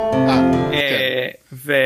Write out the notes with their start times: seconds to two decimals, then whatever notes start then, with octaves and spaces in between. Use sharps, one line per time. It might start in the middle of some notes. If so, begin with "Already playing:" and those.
Already playing: A3
0.12 C3
0.33 F2
0.53 D3